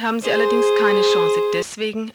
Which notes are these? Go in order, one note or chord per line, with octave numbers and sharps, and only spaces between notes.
G#4 C5